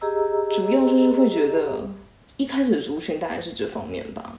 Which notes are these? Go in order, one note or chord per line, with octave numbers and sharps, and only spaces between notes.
G4 G#4 D#5 A#5 E6